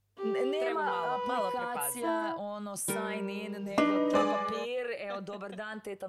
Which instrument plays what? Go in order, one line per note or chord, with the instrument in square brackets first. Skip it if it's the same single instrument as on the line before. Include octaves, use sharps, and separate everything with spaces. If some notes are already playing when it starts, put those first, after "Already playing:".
[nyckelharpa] G4
B4
E4
[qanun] G3 A#4
[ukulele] D4 [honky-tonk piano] D#4 [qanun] B4
[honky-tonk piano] G#3 D5 G#5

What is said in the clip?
Nema malo- malo aplikacija, ono, sign in, nego to je papir, evo, dobar dan, teta